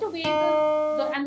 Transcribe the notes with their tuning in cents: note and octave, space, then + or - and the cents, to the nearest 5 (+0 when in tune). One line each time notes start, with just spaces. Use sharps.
D#4 -35